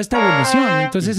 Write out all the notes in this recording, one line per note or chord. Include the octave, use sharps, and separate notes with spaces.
G#3 D4 A#4 C#5 F5 A#5
C4 C5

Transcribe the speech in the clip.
esta evolución. Entonces